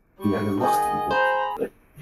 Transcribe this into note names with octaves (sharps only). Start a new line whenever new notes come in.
G3 C#6
D#3 G#4 D#5 F#5 G5
C5 A#5 B5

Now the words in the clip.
في هذا الوقت بالذات؟